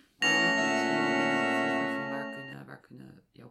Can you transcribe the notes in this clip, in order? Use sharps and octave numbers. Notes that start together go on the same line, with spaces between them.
E3 A3 B3 C#4 F#4 A#6 F7
A#2 E5 F#5